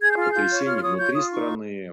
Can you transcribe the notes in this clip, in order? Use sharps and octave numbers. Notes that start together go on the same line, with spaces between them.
G#4 G#6
G6
F4 F6
F4 G6
C#5
F4 F6
F6
C#5 D#6
F4 G6
F4 D#6
D#4 C#6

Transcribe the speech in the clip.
потрясений внутри страны.